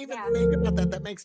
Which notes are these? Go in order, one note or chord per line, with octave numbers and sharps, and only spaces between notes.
D2 D3 F3 A#4